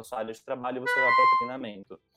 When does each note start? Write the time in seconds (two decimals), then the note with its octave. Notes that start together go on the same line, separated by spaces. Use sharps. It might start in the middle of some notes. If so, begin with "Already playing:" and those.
0.86 B4
0.96 B5
1.07 C6